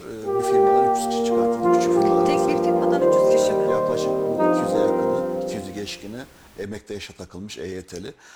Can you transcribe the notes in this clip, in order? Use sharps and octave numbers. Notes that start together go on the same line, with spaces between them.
A#2 A#3 G4
F4
G2 F3 A#3 F4
G4
D#2 D#3 G3 C5
C5
C4
G2 F3 C4 D#4
A#4